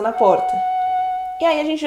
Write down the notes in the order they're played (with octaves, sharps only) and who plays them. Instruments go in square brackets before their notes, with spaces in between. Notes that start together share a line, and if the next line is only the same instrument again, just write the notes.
[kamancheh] F#5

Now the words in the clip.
na porta. E aí a gente